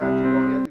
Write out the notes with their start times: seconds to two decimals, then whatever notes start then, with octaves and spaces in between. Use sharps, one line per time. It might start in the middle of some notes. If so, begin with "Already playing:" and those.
Already playing: C2 G3
0.24 C4